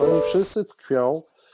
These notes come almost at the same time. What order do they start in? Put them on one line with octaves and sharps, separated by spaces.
A4 B4 D5